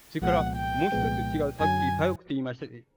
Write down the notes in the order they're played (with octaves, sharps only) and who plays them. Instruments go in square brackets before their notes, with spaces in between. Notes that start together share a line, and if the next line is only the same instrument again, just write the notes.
[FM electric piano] C2 A#2 F3 G#3 B3 [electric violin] F#5
[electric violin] G5
[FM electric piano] C2 A#2 F3 G#3 B3
[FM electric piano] F#2 D3 F#3 [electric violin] G#5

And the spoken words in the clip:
それから、もう一つ違う、さっき左翼って言いました